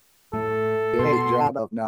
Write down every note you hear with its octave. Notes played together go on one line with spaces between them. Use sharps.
A2 A3 A4
B2 C6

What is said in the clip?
Great job up now.